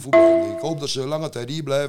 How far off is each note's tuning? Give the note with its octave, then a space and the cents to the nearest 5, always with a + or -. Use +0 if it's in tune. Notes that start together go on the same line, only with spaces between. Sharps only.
E4 +40 E5 +0